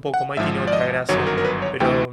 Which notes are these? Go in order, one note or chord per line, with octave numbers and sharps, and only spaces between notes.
F#5
G#1 G#2 F3 E5
D5
D#5
G1 F#2 D#3 F#3 C#5
A#4
A#4
B4
C#5
D2 C3 E3 A3 G5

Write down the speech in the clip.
poco más y tiene otra gracia. Pero